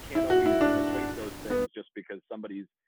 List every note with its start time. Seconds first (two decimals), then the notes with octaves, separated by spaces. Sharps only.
0.15 E4
0.30 F#4
0.46 E4
0.61 D4
1.50 B3